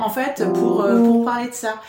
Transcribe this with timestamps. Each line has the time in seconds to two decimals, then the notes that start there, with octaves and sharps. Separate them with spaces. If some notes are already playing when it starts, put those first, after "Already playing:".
0.38 F3 G3 C4 E4 F#4
0.87 A#3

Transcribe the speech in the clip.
en fait, pour euh, pour parler de ça.